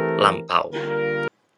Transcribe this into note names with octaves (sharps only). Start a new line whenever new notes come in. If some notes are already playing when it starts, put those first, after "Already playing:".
Already playing: E3 A3 C4 G4 A#4
D3 G3 A#3 F4 A#4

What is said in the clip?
lampau.